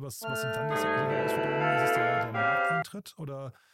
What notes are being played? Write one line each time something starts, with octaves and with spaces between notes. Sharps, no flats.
A3 F6
G#2 G3 D#4 G#4
B2 E4
A4 F5
E3 G#3 A#3
C#3 G3 C4 G4 F5